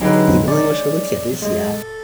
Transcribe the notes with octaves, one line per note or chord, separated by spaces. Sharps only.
D3 F#3 G#3 C4 D#4 B4
C#4 D5
G#3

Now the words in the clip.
你能不能用舌头舔着洗啊？